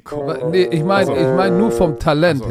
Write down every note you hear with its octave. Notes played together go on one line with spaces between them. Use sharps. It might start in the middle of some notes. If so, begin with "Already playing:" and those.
D3
C#3
C3
B2
A#2
C3
C#3
C3
A#2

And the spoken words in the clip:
Colts. Nee, ich meine Ach so. ich mein nur vom Talent Ach so.